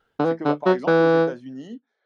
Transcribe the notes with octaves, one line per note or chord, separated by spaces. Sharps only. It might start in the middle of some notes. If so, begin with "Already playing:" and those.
D3
E3
D3
F#3
E3